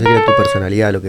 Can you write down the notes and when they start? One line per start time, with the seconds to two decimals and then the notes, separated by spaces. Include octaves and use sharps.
0.06 A#4
0.17 A4
0.28 C#5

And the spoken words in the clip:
sería tu personalidad, lo que